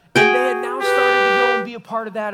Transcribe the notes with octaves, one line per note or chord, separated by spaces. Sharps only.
F#4 G#4 G5
G4 B4